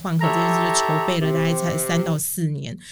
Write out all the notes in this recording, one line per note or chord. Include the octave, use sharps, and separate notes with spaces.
E4 G4 A4 C#5 A#5
C3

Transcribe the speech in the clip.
换壳这件事就筹备了大概才三到四年，